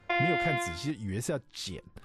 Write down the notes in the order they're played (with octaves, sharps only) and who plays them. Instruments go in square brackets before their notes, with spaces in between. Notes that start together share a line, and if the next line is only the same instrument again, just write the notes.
[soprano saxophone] F4